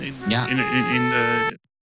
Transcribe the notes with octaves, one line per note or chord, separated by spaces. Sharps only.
F#4
G#4
A4